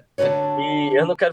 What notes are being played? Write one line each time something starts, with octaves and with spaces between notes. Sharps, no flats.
D3 D4 F#4 B4 C#5